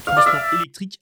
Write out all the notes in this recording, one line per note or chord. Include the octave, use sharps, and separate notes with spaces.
F5
D5
E5